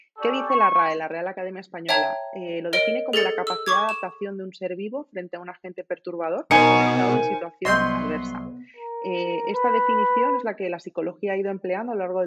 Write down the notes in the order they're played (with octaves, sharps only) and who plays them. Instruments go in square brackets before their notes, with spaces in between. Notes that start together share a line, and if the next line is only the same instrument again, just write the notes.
[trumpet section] C#4 G4 A4 D5
C#6
[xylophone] C#5 E5 G5 A5 A#5 G#6
A#4 C#5 D#5 D7 G7
G#4 A4 A6 C#7
E6
C#6 D6 G#6
E7
[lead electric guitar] B2 [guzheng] D#4 [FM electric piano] A#4 C5 [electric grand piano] G#5 C#7
[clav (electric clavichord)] C2 F#3 G#4 [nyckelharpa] B3 [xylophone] D#5 G6 [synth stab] C6
[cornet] A#4
B4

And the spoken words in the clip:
¿Qué dice la RAE, la Real Academia Española? Eh, lo define como la capacidad de adaptación de un ser vivo frente a un agente perturbador o un estado de situación adversa. Eh, esta definición es la que la psicología ha ido empleando a lo largo de